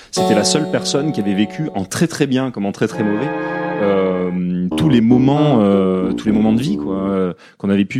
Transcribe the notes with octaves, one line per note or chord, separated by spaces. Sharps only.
F#3 A3
D3 F3 D#4 G#5
D#2
D2
D3
F#3
A#1
D1
D#1
D2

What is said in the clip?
C'était la seule personne qui avait vécu en très très bien comme en très très mauvais euh, tous les moments, euh, tous les moments de vie, quoi, euh, qu'on avait pu